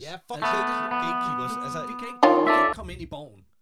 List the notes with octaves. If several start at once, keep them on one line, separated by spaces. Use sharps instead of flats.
A3 B3
B3
D#3 F4 C#5
A4 D5 E5